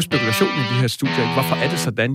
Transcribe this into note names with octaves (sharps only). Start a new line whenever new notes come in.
G3
E2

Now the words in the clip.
spekulationen i de her studier, ikke? hvorfor er det sådan?